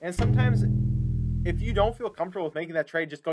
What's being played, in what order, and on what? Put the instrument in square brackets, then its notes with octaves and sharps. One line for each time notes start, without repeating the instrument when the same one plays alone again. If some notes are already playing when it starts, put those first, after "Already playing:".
[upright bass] E1 G#2